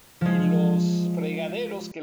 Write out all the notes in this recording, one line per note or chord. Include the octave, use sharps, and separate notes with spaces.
F3 G#3